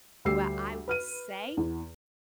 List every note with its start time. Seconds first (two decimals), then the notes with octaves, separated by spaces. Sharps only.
0.25 D2 G3 G4 E6 C7
0.88 B4 F6 D#7
1.57 E2